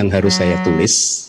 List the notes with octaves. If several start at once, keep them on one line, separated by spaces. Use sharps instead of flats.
F#3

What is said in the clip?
yang harus saya tulis